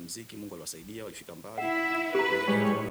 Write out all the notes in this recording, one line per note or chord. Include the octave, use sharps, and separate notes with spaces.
E4 E5 F#5
G4 B4 A#5
A2 G3 G#3 C#5